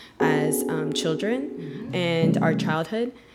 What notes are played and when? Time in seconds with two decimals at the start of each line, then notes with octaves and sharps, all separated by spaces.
0.20 B3 C#4 D4 F#4 G#4 A4
1.89 C3
2.21 C3 E3 G3 A3 C#4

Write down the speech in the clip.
as um, children mm-hmm. and our childhood.